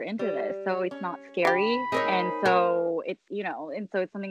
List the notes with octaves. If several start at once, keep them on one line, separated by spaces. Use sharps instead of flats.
G3
C#4
D3 G4 B5
C4 D#4 G#4 A#4 C#5
C#4 A#4